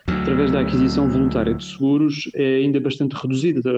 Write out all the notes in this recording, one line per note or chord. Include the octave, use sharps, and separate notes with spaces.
D2 F#3